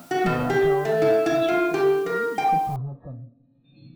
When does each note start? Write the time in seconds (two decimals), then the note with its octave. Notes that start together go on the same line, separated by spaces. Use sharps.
0.11 F#4
0.26 B2
0.50 G4
0.85 A3
1.02 E4
1.26 E4
1.48 F4
1.74 G4
2.06 A#4
2.38 G5